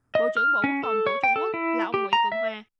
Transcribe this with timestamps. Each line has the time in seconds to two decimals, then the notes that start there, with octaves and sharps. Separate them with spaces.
0.15 D#5
0.37 F6
0.64 C#4
0.84 A4
1.07 C#5
1.24 G5
1.36 A4
1.54 E4
1.94 G4
2.13 A#5
2.32 E5